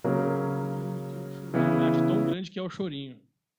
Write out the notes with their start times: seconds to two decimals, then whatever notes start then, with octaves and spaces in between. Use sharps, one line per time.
0.04 C#3 F#3 A#3 C#4
1.54 C#3 E3 B3 E4